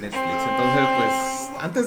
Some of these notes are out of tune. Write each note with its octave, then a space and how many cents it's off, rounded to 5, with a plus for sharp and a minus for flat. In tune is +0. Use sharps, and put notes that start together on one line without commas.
C4 +15